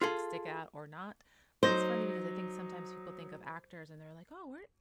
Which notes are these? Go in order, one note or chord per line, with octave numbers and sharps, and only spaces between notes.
F4 G#4 A4
F#3 D#4 C5 A#6